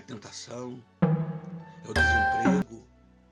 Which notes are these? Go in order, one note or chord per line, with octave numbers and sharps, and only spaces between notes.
D#3 E3
D#2 C5 G5 G6
F#3 C4